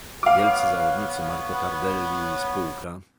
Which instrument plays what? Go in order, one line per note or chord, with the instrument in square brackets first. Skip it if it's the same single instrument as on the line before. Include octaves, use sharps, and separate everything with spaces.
[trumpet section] B3 C#5 [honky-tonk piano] F5 D6